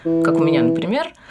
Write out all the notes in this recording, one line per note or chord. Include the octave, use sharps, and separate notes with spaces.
E3